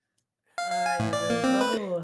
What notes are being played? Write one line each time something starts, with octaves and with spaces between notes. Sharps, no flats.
F5
F5
G#5
A2
D5
A#3
C4
B4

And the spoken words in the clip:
Ai, meu Deus, vamos.